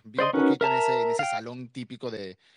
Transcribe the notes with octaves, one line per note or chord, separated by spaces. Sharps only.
C5 D5 D#5 C6
C#4 D#4 F#4 A#4 B4
A#4 E5 A5 A#5
F5 G5